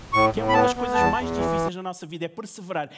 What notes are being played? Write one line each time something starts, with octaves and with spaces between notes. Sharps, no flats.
A2 C#6
A2
B5
B3 A5
B3
E2 A5
E2
E3